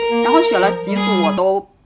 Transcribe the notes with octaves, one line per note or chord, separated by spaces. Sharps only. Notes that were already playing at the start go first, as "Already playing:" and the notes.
Already playing: A#4
A#3
F3
G3
G#4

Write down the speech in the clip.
然后选了几组我都